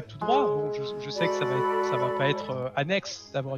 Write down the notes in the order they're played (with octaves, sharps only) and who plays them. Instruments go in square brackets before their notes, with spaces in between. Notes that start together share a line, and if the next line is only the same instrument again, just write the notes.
[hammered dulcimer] G#3
[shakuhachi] F#4 [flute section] A4 D5 B5